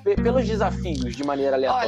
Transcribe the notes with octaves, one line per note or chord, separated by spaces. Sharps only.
C2 F#3 A#3